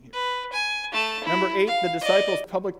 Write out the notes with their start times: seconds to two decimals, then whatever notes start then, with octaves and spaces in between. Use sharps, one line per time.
0.13 B4
0.53 G#5
0.92 A3 A5
1.24 E4
1.67 F5
2.01 D5 D#5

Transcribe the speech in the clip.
here. Number eight, the disciples' public